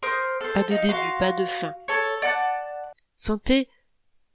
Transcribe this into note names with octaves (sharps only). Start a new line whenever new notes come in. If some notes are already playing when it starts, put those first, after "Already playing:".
A#4 C5 D#6
A4 C5
D#4 F5
F#4 F5 C6
A4 C#5
D5 F#5 A5 F#6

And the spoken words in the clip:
Pas de début, pas de fin. Sentez